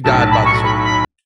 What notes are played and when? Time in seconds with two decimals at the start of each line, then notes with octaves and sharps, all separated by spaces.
0.04 B1 A2 F#3 A5
0.18 A5
0.31 B5
0.45 C#6
0.64 B5
0.84 B5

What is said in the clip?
died by the sword